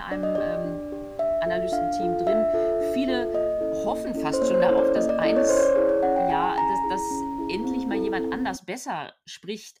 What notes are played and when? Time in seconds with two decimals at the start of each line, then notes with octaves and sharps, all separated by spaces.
0.11 D4 D5
0.23 D#5
0.35 G4 D5
0.65 D4
0.92 G4
1.19 D4 E5
1.46 F4 A4
1.72 D4 F5
2.00 F4 A4
2.26 D4 E5
2.53 F4 A4
2.81 D4
3.08 F4 A4
3.33 A#3 D#5
3.61 C#4 E4 A4
3.88 A#3
4.14 C#4 E4 A4
4.34 C5
4.41 A#3 C#5
4.54 C5
4.60 C#5
4.69 C#4 E4 A4
4.78 D5
4.96 A#3 D#5
5.09 D5
5.22 C#4 E4 A4 D#5
5.37 C#5
5.49 C#4 C5
5.57 C#5
5.63 D5
5.76 E4 G#4 D5
5.89 C#5
6.03 C#4 F#5
6.16 G5
6.30 E4 G#4 G#5
6.43 G#5
6.57 C#4 A#5
6.84 E4 G#4
7.10 C#4
7.38 E4 G#4
7.64 C4
7.91 E4 A4
8.19 C4